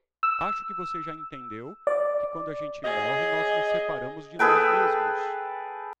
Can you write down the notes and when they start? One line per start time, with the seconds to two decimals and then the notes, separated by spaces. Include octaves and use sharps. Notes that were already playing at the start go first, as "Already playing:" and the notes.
0.23 E6
1.87 D5
2.84 G#4 D#5
4.39 G#4 A4 B4 G5